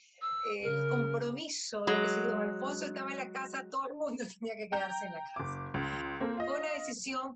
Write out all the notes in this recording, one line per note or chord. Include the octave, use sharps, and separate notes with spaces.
E6
C#3 A#4
F#3 G#3
G5 A#5 G6
F#1 D6
C#2
A#3 C4 A4
F4 D#5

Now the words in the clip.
compromiso de que si don Alfonso estaba en la casa, todo el mundo tenía que quedarse en la casa. Fue una decisión